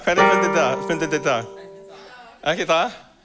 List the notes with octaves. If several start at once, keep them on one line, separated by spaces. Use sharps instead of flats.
G3 A#4 D5